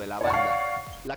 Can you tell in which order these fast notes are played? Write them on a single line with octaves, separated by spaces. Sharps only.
C#5 D5 F#5 C#6 F5